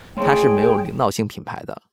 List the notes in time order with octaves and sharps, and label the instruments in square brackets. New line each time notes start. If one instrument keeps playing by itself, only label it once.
[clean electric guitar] A3 C#5 C6 [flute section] G#4 G5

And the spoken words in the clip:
它是没有领导性品牌的。